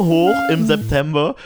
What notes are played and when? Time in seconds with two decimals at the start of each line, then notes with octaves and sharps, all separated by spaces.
0.10 D4
0.21 D4
0.26 C#4 F5
0.59 A3
0.70 G#3
0.81 A2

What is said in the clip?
hoch im September